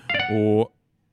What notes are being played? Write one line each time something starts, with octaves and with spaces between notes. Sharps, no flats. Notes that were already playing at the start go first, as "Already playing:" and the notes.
F5
D5
F#5